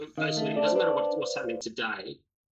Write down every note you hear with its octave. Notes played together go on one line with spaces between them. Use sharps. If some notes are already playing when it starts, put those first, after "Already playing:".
D#3 F5
A3
D4 D5
C5
D4 B4